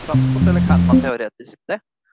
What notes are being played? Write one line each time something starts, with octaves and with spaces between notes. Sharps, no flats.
C3
F2
F2
C4